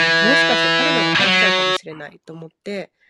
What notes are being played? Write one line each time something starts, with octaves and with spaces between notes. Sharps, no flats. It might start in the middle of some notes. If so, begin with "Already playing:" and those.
Already playing: E3
G3
F#3